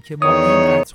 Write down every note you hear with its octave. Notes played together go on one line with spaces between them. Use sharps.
E2 D#3 C#5 D#6